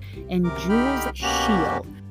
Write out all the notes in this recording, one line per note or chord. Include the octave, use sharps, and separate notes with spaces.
F#2 C3 A#4 D6
D3 D#4 G4 G5 B5 F6
B2 A#3 C#4 F#4 G4